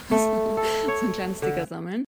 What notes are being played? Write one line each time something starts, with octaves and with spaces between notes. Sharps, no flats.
A3
A4
C#5
D3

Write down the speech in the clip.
so, so ein kleines Sticker sammeln.